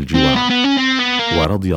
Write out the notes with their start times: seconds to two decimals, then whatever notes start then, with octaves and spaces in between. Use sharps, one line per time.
0.15 C4
0.36 B3
0.50 B3
0.64 C#4
0.77 C4
0.99 B3
1.19 A#3